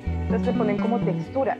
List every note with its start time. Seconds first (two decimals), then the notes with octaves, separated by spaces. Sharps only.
0.07 E2
0.30 F#3
0.55 B3
0.78 G3
1.02 E3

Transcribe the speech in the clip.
Entonces le ponen como textura.